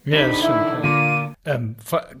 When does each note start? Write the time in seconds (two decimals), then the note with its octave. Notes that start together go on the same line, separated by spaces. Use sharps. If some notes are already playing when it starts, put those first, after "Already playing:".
0.13 C2 D3 D#4 B5
0.42 E4
0.84 A#2 D3 F4 D6 D#7